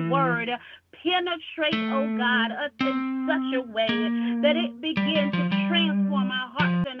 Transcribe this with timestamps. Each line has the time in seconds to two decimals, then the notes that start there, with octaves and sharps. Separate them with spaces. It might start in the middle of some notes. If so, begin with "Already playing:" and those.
Already playing: E3
1.73 A3
2.81 C4
3.89 A#3
4.97 G3
5.15 G3
5.33 F3
5.52 G3
6.60 F3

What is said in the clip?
word penetrate, oh God, us in such a way that it begin to transform our hearts and